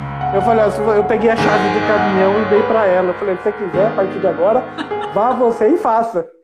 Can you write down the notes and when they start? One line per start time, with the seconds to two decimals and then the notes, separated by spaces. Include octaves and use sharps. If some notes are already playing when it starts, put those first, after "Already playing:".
Already playing: C#2 C#3 G#3
0.21 F#5
0.40 F#5
0.60 C#5
0.79 G#4
0.99 F#5
1.19 G#5
1.38 G#2 D#3 G#3 G#5
1.53 F#5
1.68 G#5
1.83 D#5
1.97 F#5
2.09 F#5
2.17 D#5
2.36 C#5
2.56 B4
3.73 G#2 D#3 B3 G#4
4.91 G#4